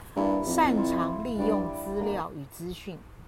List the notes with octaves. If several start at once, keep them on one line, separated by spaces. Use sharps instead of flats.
G2 A#3 E4 A4
F2
E4 A4 C5 F5
G2 G3 D4 G4 D5
A#3 D4 G4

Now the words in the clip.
擅长利用资料与资讯，